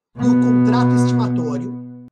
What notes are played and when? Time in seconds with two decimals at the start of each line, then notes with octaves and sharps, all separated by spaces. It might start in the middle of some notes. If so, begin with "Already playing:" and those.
0.15 B2 B3